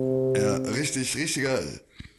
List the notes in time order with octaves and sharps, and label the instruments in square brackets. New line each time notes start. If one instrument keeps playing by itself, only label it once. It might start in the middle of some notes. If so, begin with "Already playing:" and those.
Already playing: [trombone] C3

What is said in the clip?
Ja, richtig, richtiger,